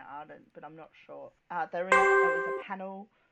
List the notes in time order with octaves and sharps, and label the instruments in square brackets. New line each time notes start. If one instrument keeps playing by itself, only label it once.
[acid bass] G4 [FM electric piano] C5